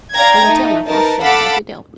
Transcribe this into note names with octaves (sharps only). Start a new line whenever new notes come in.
D5 F5 G5 A#5 G#6
A3 D#4
D#4 A#4 B4 A5
A4 F5 F#5 B5 D6 E6